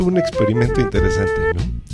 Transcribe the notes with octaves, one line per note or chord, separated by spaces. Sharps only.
E5
C5
A4
A4
G4
A4